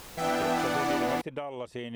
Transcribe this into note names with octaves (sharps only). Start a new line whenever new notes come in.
E3 B3 D4 E5 G5
D5 F#5